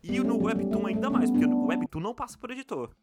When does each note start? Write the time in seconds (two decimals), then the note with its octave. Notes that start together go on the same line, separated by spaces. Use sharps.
0.09 G3 B3
0.24 A3 C#4
0.40 F#3
0.56 G3
0.71 A3
0.93 A3
1.10 C#4
1.13 G3 B3
1.34 B3 D4